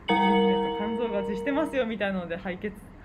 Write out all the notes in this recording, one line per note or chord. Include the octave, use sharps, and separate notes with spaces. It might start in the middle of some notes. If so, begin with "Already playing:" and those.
G3 A#4 A#5 C#7 F#7